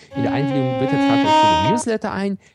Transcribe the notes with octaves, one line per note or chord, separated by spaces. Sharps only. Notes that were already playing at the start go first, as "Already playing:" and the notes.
C#4
C4
C#4
D#4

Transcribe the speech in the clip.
in der Einwilligung bitte tragt euch zu dem Newsletter ein.